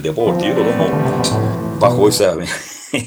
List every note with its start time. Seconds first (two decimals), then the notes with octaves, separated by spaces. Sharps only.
0.20 B3
0.27 F3 C4
0.41 D4
0.45 C4
0.57 A3
0.62 B3
0.79 E3 G3
0.93 D3
0.99 F3
1.05 C3 G3
1.19 B2
1.31 A2 E3
1.43 F3
1.54 E3
1.84 B2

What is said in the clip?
deporte. Yo lo tomo bajo esa.